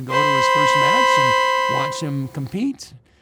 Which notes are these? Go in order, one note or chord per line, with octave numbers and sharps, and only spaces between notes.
C5 B5